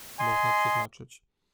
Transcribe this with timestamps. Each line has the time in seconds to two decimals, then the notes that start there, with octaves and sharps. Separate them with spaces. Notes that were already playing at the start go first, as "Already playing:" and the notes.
0.20 D#5 G#5 C6